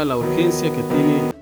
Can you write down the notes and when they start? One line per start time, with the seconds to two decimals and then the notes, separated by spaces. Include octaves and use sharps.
0.21 D#3 F#3 B3
0.90 D#3 F#3 B3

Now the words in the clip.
a la urgencia que tiene